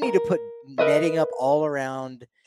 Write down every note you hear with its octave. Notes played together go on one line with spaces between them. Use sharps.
A#4
A#4 B4 D#5 E5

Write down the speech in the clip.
need to put netting up all around